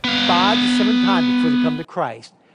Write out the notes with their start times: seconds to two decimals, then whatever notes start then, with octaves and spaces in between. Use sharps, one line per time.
0.05 B3 F5